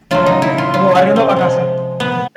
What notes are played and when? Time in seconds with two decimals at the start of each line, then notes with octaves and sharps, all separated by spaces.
0.11 C#3 F#3 A3 F4
0.26 D#4
0.42 E4
0.58 F4
0.74 F4
0.95 C#4
1.16 C4
1.37 C3 F3 G#3
2.00 B3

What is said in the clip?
como barriendo para casa.